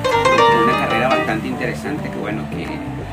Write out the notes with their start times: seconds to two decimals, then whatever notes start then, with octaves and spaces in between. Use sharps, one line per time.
0.04 C5
0.11 D4 A#4
0.25 C5
0.32 G#4
0.38 A#4 D5
0.52 A#3
0.71 D#4 G#4
0.90 C4
1.11 D#4 G4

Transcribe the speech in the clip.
una carrera bastante interesante que bueno, que,